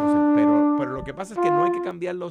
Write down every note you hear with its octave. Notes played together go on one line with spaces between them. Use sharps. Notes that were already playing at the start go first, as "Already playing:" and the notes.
Already playing: D4
F4